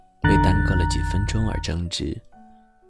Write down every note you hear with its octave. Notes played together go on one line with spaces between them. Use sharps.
G1 E2 D3 A#5 F#6 A6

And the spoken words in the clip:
为耽搁了几分钟而争执，